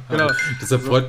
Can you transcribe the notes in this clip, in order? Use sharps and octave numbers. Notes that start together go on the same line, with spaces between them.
G6
F#6
C7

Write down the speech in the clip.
genau. deshalb freut